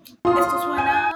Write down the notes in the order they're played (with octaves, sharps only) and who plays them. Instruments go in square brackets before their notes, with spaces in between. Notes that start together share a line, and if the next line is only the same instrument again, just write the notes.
[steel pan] F4 [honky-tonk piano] C6 D#6
[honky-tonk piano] G#5 G6